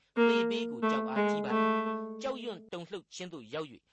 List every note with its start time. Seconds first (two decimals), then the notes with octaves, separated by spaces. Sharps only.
0.17 A#3
0.83 A3
1.16 G#3
1.48 A3